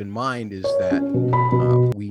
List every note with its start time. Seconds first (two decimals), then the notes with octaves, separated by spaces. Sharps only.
0.64 C#5
0.91 C#4
1.14 B2
1.33 B5
1.52 B2